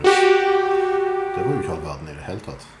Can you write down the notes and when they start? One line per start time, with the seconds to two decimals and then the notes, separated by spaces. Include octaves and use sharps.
0.04 F#4 G4